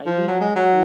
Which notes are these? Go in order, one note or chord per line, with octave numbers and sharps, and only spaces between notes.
F3
F#3
G#3
F#3